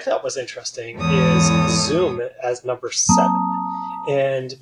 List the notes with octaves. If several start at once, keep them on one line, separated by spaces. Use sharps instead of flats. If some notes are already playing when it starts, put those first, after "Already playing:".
E2 G#2 E3 A4 C#5 D#6
F#3 A#3 C4 A5 A#5 D#6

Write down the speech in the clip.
thought was interesting is Zoom as number seven. And